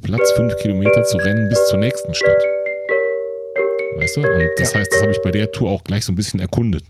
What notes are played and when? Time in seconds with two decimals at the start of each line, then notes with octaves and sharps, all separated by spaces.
0.18 G4 B4 D5 C#7
0.85 G4 B4 D5 D7
1.19 G#6
1.53 G4 B4 D5
2.21 G4 B4 D5 B6
2.44 C#7
2.66 C7
2.89 G4 A#4 C#5 B6
3.56 G4 A#4 C#5 C7
3.79 C#7
4.01 C7
4.23 G4 A#4 C#5 G#6
4.40 A#6
4.57 A#6
4.74 A#6
4.91 G4 A#4 C#5 A#6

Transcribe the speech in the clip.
Platz, fünf Kilometer zu rennen bis zur nächsten Stadt. Weißt du? Und das Ja. heißt, das habe ich bei der Tour auch gleich so ein bisschen erkundet.